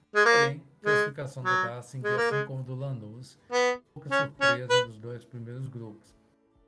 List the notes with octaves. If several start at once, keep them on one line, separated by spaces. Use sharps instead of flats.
G#3
A#3
G#3
F#3
G#3
A#3
G#3
B3
C#4
C#4
B4